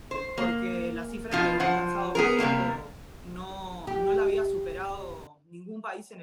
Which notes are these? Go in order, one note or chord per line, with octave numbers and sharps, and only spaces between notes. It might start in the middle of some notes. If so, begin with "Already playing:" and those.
C5
A#3
B2 F3 F4
F3 C5 F#5
B3 G#4 A#4
C3 G3 A#3 A#4
G4